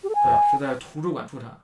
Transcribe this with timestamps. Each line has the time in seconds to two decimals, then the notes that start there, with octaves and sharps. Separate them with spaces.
0.03 G4
0.09 A4
0.15 G#5